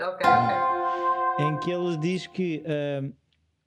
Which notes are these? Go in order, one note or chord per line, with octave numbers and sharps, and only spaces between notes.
F4 C5 F#5 G5